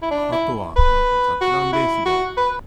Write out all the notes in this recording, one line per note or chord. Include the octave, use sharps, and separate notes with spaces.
E4
D4
E4
B4
F#4
E4
F#4
B4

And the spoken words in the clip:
あとはなんか雑談ベースで